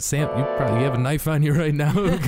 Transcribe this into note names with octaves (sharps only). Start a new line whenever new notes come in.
B2 F3 A3 D5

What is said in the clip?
Sam, you probably you have a knife on you right now.